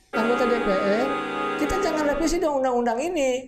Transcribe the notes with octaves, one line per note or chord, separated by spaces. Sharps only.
D#3 G#3 B3 C#4 G4 G#4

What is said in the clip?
anggota DPR kita jangan revisi dong undang-undang ini.